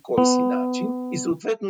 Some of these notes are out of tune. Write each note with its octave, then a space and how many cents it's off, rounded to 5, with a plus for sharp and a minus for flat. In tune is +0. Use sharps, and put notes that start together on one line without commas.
B3 +25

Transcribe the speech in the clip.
кой си начин и съответно